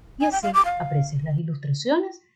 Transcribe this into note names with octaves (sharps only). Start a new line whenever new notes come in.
G#5
G5
F5
D6
F5